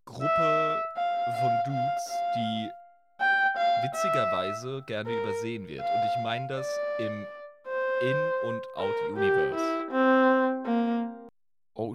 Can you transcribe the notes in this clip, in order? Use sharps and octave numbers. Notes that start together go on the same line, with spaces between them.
E5
F5
F5
F5
F5
G5
F5
E5
A#4
F5
D5
C5
A#4
G4
E4
C4
A#3